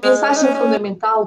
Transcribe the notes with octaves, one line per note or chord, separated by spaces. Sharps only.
G#3
C#4
D#4
C#4
C#4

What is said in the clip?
mensagem fundamental,